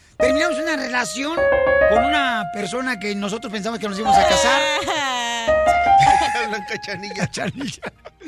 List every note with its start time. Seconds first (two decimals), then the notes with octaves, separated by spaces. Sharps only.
0.20 D#5
1.37 C#5
1.52 C5
1.67 C#5
1.81 D#5
1.95 F5
4.05 G5
4.14 F5
4.21 D#5
4.30 C#5
5.48 D#5
5.67 F5
5.86 G5
6.06 G#5